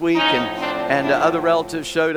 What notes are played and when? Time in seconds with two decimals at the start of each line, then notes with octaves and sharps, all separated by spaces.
0.14 A2 F3 C#4 D#4
0.57 C4 D4
1.00 D4 E4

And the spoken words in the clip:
week, and, and uh, other relatives showed